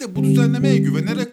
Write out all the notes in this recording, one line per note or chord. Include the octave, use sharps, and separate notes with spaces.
D3 G3 C4 G4
D3 G3 C4 G4
E3 G3 D4